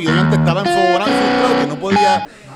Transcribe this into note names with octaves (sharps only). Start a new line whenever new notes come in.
D#2
F4
B3 C#4
G2 G#5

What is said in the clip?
Y obviamente estaba enfogonado y frustrado que no podía